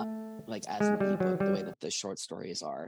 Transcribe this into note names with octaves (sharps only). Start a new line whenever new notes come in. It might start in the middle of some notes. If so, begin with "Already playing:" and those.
Already playing: A3
G#3
G3
F#3
G3